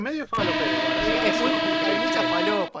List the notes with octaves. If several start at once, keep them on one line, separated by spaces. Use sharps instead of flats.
D#4 E4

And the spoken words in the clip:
medio falopero igual. O Es- sea, es muy- hay mucha falopa,